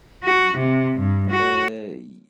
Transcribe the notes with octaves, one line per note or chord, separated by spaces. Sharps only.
F#4
C3
G2
F#4